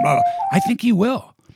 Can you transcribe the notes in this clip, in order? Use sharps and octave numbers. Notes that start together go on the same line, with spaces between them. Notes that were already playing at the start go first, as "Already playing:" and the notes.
Already playing: F5
A5
G5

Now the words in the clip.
Blah, blah. I think he will.